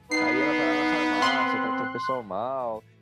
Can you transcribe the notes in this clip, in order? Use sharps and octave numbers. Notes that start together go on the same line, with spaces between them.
B3 D#4 B4 C7
C4 C6 F#6